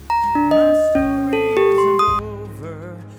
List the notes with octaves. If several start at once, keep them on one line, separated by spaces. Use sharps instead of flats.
A#5
D4
D#5
C#4
A4
G4
C6
D#6